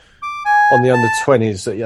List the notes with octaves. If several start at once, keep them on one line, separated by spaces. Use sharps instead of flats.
D6
G#5
A5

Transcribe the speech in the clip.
on the under 20s.